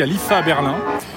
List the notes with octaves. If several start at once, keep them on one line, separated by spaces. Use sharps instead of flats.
D3 A3 B3
F5 G#5 A5 B5 F#6
C#5 G#5 C6
E2 F#4
G#4 D5
G#3 B3 C#4 D4 F4